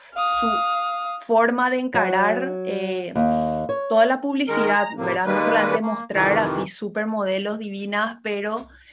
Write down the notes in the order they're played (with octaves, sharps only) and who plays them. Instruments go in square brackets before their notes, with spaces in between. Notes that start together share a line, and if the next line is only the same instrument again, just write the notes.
[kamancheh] F5 D#6
[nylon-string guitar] F#3
D#2
C#5
[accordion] D#3 G#3 A#4
A#5
A2 C3 A#3
D#3 G3 G#3 A#3 B4
A#3
F2 C3 D#3 E3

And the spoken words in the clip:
su forma de encarar. Eh, toda la publicidad, ¿verdad? No solamente mostrar así supermodelos divinas, pero